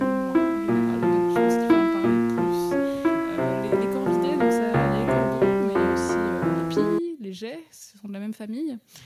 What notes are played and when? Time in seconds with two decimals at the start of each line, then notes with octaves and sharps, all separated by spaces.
0.01 C4
0.35 E4
0.68 A#2
1.03 F3
1.36 A#3
1.70 E4
2.04 A#2
2.38 F3
2.71 C#4
3.05 E4
3.38 C3
3.72 G3
4.06 F3
4.40 A#3
4.74 C#2
5.08 C3
5.42 G3
5.75 F2
6.09 F2
6.42 E3
6.77 G#3